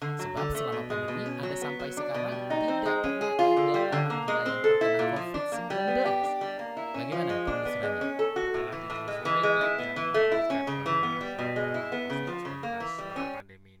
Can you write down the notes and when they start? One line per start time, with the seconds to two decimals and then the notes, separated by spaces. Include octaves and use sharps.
0.02 D3
0.19 F#3
0.37 D3
0.55 A3
0.72 B2
0.90 G#3
1.08 B2
1.26 C#4
1.43 F#3
1.62 B3
1.80 F#3
1.97 D4
2.14 B2
2.32 G3
2.50 D#4
2.68 C4
2.86 G#3
3.04 C#4
3.21 G#4
3.39 F4
3.57 D3
3.74 G3
3.92 D3
4.10 A#3
4.28 G#3
4.46 C4
4.64 A4
4.81 E4
4.99 A#2
5.16 F3
5.34 D4
5.52 A#3
5.70 G3
5.88 B3
6.06 G4
6.23 D4
6.41 G3
6.59 A#3
6.77 E4
6.94 C#4
7.12 F3
7.29 G#3
7.47 D4
7.65 B3
7.83 G#3
8.01 C#4
8.19 A4
8.36 F#4
8.54 A2
8.72 E3
8.90 A2
9.08 G#3
9.25 E3
9.43 G#3
9.61 E4
9.78 B3
9.96 E3
10.14 A3
10.32 E4
10.50 C#4
10.67 C#3
10.86 E3
11.03 B3
11.21 G3
11.39 B2
11.56 G#3
11.74 E4
11.92 B3
12.10 C#3
12.27 F3
12.45 C#3
12.63 A#3
12.80 E3
12.98 G3
13.16 C#4